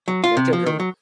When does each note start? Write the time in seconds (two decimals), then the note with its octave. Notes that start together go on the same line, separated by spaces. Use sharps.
0.08 F#3
0.24 F4
0.37 C3
0.53 F3
0.66 D#3
0.80 F#3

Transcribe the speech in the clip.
那这不就是